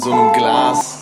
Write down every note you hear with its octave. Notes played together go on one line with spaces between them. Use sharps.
B5
A4 F5 A5
D4
B5
F5 A5